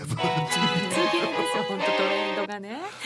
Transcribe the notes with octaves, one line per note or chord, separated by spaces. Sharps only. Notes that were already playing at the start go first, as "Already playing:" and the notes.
E4 F#4 B4 A#5
B3 G#4 B4 E6 F#6 B6
C5 C#5 D#5 G#5 A5 C6
G#4 B4
D4 D#4 G4 C5 C#5 D#5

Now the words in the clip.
ぶつ切れですよ、本当トレンドがね。